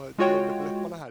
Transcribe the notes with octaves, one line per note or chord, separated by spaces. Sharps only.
G#3 F4 F#4 C#5 G5